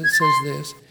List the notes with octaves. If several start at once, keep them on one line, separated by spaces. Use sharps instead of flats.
G#6
A6
C6